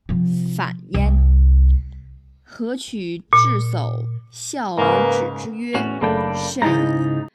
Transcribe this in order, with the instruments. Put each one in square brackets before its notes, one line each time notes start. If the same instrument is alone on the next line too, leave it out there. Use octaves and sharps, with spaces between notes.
[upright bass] C3 F3
C2
[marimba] A#2
[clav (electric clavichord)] G#2 C#3 [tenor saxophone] A#3 [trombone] B4
[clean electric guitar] E2 C#4 F#4 [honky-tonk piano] A2
[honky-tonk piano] F#1 A3 B5 [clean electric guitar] A#3 D4 G5
[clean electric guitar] G#2 D#4 [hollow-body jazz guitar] C#3 E4 A#5 [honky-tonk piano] G6 A6